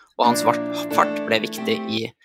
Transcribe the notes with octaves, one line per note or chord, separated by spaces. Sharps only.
A#2 F3 A#3 D4 E4
E3 A3 D4 E4 A4
A3 C4 G4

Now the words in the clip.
og hans fart ble viktig i